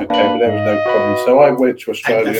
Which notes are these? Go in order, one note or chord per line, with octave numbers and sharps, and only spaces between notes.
A#3 D4 B4 F5 F#7
G#2 D#5
F#4 B4 B5